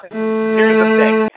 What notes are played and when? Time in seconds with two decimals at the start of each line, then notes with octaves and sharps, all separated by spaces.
0.13 A3